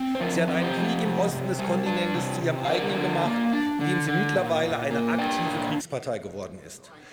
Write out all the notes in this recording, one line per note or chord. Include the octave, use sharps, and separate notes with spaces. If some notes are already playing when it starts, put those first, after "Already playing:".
Already playing: C4
C5
F3 F4 A#4
C4
G4 C5
F3
C3
C3
G3
D4
C3
C3
F5
D3 A#4 D5
D3
A#3
D4
D3
D3
A#2
A#2
A#3
D4 D5 G5
A#2